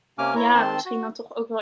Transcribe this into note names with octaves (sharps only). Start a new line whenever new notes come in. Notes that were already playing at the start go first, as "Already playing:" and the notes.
C3 A#3 C#4 G#5 D6 F6
E4 C#5 A#5
D#3 C4 A5 C6
F#4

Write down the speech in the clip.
ja, misschien dan toch ook wel.